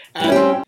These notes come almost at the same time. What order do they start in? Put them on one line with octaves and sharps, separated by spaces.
G3 E4 C#4 G4 C4